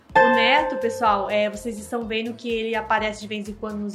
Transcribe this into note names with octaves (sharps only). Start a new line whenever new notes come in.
C5 A5